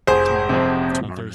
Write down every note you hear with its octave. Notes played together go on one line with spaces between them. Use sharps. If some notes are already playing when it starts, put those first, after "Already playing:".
F1 G#4 C5
F2 C3